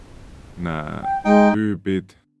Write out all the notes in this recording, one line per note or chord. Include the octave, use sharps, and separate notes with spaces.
G5
G#3 D#4 G5